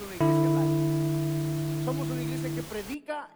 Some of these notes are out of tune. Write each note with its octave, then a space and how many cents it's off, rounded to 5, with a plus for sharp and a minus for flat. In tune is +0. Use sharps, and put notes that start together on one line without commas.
D3 +25 E4 +0